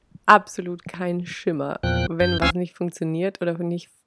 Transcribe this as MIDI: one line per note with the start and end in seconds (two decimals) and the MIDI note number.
1.83 2.06 40
1.83 2.06 46
1.83 2.06 53
1.83 2.06 79
1.83 2.06 90
2.20 2.38 42
2.20 2.38 91
2.42 2.50 38
2.42 2.50 60
2.42 2.50 61
2.42 2.50 77
2.42 2.50 80
2.42 2.50 88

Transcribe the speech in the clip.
absolut keinen Schimmer wenn was nicht funktioniert oder nicht